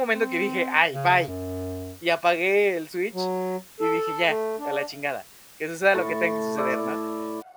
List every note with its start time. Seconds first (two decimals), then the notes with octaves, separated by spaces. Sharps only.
0.13 C4
0.93 C#3
1.27 F#2
3.14 F#3
3.80 A4
4.28 A3
4.59 D4
5.94 A2 A5 C#6
6.57 E4 D5